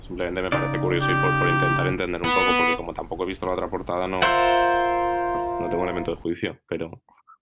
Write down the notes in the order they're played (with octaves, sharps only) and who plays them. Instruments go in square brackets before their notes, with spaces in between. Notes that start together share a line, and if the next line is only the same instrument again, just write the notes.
[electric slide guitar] C#3 D#4 D5
[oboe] G4
[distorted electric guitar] B3
[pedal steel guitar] F4 A#4 C5 E5 F#5